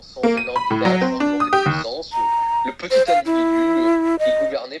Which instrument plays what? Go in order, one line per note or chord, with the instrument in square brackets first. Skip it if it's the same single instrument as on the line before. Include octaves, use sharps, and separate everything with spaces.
[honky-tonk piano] A#3
D#7
B5
A2
F#3
C4
D4
D#6
G4
D#2
[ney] A#5
C5
F5
E4
D#5